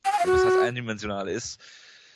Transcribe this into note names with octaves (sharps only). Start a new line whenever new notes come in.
G5
G#5
F5
F#4